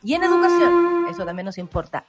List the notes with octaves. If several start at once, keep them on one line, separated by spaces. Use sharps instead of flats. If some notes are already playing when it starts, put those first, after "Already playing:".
F4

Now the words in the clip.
Y en educación, eso también nos importa.